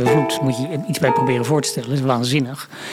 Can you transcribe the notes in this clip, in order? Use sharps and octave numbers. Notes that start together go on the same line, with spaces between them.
E4 A4 G5
G#4 A#4 A5